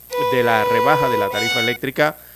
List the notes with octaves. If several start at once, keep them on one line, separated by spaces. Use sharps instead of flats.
B4
B4
F#5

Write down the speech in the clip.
de la rebaja de la tarifa eléctrica,